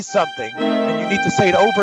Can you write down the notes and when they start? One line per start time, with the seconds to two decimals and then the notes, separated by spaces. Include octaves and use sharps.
0.10 G5
0.58 D#3 A3 C4 E5
1.04 G5